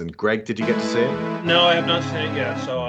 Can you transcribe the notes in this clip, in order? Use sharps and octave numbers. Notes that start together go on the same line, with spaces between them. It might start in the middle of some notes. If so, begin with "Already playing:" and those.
E3 G#3 A3 E4 B4
G#2 C#3 C4 E5 G#5